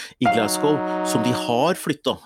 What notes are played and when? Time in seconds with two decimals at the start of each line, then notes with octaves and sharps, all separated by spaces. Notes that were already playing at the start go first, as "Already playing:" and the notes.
0.25 F#3 D#4 F5